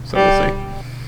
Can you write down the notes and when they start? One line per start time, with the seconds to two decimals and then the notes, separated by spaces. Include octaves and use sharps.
0.15 G3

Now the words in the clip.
So we'll see.